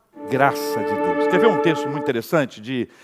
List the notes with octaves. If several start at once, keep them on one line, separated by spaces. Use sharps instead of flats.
D4 A4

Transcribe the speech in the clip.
graça de Deus. Quer ver um texto muito interessante de,